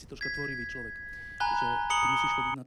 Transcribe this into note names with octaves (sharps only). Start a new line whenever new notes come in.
G#6 B6
G#5 A#5 B5 F#6 G7
A#5 B5 D#6 C#7 F#7 G7